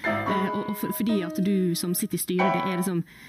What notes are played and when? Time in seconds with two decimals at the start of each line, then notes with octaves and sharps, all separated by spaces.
0.04 G#1 E4 A6 C7
0.26 G#3 B5 C#6
1.09 D#4
2.39 C#5 E5 F#5 G5 B5 C#7